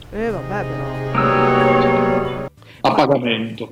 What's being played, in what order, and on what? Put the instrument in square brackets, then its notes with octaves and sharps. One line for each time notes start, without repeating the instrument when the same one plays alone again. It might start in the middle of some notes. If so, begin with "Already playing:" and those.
[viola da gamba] C3 D#4 G#4
[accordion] F#3 G3 [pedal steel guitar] A#3 B3 E6 [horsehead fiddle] C#5